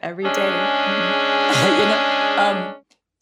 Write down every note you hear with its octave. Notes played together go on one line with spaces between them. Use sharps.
G#3 C#4 D4 G#4